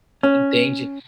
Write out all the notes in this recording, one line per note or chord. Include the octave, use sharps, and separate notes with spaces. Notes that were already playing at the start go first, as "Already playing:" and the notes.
C#4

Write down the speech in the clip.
entende?